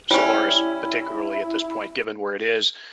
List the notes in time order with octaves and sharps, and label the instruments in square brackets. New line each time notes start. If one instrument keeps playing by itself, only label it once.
[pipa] G3 C#4 [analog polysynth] E4